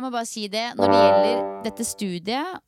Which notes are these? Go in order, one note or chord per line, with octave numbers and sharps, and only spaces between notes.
G2